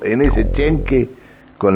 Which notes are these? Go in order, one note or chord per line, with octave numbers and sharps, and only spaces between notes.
F1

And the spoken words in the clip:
en ese chenque con